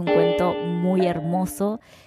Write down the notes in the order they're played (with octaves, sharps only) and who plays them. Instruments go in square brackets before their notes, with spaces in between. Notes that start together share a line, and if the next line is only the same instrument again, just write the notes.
[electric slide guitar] D4 [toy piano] G#4 A#4 G5
[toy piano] F5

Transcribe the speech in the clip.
un cuento muy hermoso,